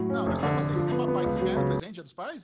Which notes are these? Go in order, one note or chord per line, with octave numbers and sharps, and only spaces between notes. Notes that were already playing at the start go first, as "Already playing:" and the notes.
Already playing: A2 F#3
C#4
F1
D3
D3
F3
B3
B3
C#2
F#3
C#3